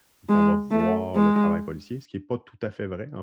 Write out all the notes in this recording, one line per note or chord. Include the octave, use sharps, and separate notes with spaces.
G#3
A3
G#3